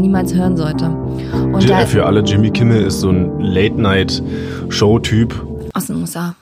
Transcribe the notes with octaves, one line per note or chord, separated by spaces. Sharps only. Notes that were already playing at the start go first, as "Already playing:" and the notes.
Already playing: C2 F3
C2
C2
C3
C2
C2
C3
D3
G3
G3
D#2
D3
D#2
F1
F1
A3
F3
D2
C3
A3